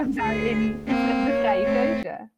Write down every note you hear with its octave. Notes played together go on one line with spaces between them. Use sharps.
D2 G#4
A#3 C4
C#5
A3 C4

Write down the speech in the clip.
hem daarin de vrije keuze.